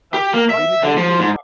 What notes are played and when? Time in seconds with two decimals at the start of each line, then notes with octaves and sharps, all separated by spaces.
0.14 G4
0.34 A#3
0.50 E5
0.83 D3
0.97 F3
1.19 G#2